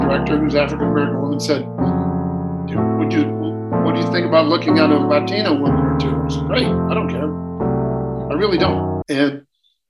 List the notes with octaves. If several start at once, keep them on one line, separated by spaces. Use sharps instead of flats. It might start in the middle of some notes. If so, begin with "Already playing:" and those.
Already playing: C#2 C3 F3 A#3
A#2 F3 A3
F2 C#3 F#3
A2 A3 C4 F#4 A4
A#2 F3 A3 C4
A2 F#3 C4 F#4
D#2 C#3 A3 C4
F2 C3 F3 A3 C4
C2 C3 F#3 A3
F#2 D#3 F#3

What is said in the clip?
director, who's African American woman, said, "Would you? What do you think about looking at a Latina woman or two? I said, "Great. I don't care. I really don't." And